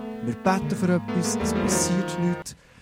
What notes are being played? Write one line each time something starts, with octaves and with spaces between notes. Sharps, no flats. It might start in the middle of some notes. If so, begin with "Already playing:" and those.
Already playing: A3 B3
G#3 A#3
D3
G#2
A3 B3
G#3 A#3
E2 G3 A3
F3 G3
F#3
D#3 F3
F2